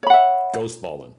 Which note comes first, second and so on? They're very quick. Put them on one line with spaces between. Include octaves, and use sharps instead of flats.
C#5 B5 F#5 E5